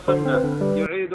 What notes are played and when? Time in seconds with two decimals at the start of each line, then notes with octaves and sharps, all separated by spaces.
0.08 D3 C5
0.25 C4
0.34 B4
0.43 D3
0.61 G3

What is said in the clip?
سنة يعيد